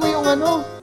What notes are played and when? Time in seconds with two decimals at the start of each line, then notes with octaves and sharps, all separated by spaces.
0.01 G#2 F4
0.24 F#4
0.46 F4